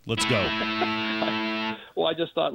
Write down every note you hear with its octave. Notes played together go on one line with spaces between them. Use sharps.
A3 E4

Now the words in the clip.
Let's go. Well, I just thought,